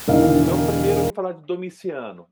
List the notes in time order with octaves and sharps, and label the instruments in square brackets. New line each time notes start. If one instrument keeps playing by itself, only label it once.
[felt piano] E1 D3 D#3 E4 D#5 F5